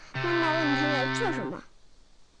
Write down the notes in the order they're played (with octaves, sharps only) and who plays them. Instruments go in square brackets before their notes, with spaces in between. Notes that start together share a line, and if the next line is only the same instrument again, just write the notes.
[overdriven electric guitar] C3 [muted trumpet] A3